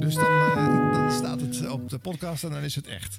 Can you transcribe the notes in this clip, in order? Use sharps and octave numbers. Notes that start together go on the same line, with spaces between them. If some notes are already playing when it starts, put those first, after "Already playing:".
Already playing: D#3
B4
D3 G#4
B2
B2
B2